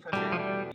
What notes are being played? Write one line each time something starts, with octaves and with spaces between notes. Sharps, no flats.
E2 B2 G3 A3 D4
F3
G3